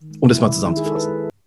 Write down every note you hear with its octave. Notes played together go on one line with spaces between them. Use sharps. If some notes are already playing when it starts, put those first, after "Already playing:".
Already playing: D#3
G#3
G#3 E4
D#3
D#3 E4
G#4
G#3 A4
B4
G#3